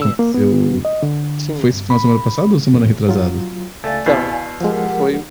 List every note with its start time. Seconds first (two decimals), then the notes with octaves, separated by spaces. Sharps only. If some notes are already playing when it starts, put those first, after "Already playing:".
0.02 E6
0.19 A#3
0.34 B3
0.85 D#5
1.03 D3
1.73 G2
1.90 B5
2.74 E2 A2
3.09 F#3 F4
3.84 C#2 A3 D5 F5 G#5 A6
4.06 E2 B2
4.61 F3 G#3 G4 A#4 F#5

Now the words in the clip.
Que aconteceu. Tinha. Foi esse final de semana passado ou semana retrasada? Então, foi,